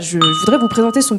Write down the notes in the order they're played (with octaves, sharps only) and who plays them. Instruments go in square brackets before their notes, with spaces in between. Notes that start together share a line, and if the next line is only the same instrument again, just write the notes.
[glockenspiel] D#6 F#7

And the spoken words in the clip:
je, voudrais vous présenter son